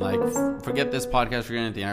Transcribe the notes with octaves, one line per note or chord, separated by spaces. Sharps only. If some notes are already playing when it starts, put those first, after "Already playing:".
B3
A#3
B3
C#4
B3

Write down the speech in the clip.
Like, forget this podcast, forget anything. I